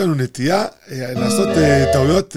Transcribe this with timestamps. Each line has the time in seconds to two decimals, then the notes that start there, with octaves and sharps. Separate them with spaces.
1.16 G#3 B3 A#4 E5 D6 D#6
1.48 E1 G4 C#5 D5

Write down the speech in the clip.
לנו נטייה אה, לעשות אה, טעויות,